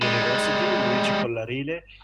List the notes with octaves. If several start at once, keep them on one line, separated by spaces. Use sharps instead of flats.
G3 G#3